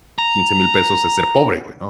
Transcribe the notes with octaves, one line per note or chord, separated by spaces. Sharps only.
A#5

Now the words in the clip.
15 mil pesos es ser pobre, güey, ¿no?